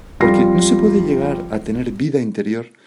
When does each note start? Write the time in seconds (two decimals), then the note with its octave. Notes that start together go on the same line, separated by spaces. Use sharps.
0.20 F2 G3 F4 A#6 C7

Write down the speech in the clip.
porque no se puede llegar a tener vida interior